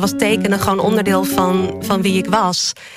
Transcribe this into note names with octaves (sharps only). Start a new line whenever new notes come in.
C#4
F#3
G4
F#3
C#4
G4
F#2
A3
C#4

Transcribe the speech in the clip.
was tekenen gewoon onderdeel van, van wie ik was.